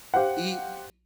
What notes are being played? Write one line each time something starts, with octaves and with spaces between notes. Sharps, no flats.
G4 C5 F5 F#5